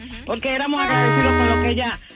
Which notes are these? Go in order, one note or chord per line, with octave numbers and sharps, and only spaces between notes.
F#4
C#3 D#4
E2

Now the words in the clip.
Porque éramos agradecidos con lo que ella,